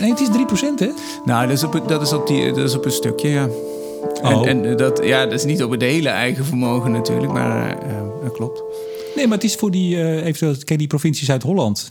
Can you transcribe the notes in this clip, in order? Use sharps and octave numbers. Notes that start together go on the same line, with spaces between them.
D4
E4
D4
A#3
A3
G3
F3
D3
D3
E3
F3
A3
A3
G3
F3
G3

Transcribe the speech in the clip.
Nee, het is 3%, hè? Nou, dat is op, dat is op, die, dat is op een stukje, ja. Oh. En, en, dat, ja, dat is niet op het hele eigen vermogen natuurlijk, maar dat klopt. Nee, maar het is voor die, uh, eventueel, ken die provincie Zuid-Holland.